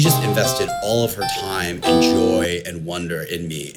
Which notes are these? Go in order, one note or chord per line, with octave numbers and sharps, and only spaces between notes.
C3 D#3 G#3 C4
C4 G4 E5
F5
G5 A5
B3 E4 G4 A4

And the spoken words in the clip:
just invested all of her time and joy and wonder in me.